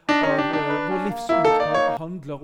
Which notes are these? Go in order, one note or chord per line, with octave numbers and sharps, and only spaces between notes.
D4 D#5
C#4
G4
D4
D4 D#4
B4
C#4
A#3
A#3 E4
D#4 A4
D5
A#3 C#5